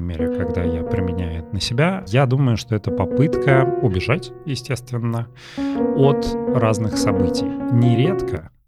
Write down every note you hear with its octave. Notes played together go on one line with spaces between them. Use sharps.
B3
A#3
B3
A#3
B3
B3
F#4
F4
F#4
C#4
A#3
B3
A#3
A#3
B3
C#4
B3
A#3
B3
C#4
C#4
F4
F#4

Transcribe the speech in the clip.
мере, когда я применяю это на себя, я думаю, что это попытка убежать, естественно, от разных событий. Нередко